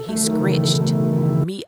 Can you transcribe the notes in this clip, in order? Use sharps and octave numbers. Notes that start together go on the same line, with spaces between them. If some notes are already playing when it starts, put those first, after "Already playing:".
Already playing: A4
A3
D#3 F#3
D#3
C#3 E3
E4
B2 D#3 A4
A3
B2 D#3
D#3
C#3 E3
E4